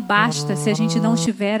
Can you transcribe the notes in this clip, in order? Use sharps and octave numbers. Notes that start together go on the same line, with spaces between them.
E3
D#3
D3
D#3
E3